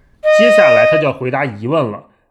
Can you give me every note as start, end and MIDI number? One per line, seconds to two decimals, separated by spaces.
0.23 0.98 75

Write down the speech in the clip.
接下来，他就要回答疑问了，